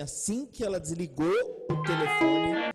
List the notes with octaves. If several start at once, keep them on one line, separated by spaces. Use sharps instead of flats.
D#3 C6
G4 A4 F6
G#4 F#5
E4 D#5
A#3 D4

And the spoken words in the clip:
Assim que ela desligou o telefone,